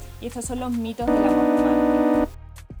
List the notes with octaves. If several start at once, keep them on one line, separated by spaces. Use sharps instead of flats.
B3 D4 D#4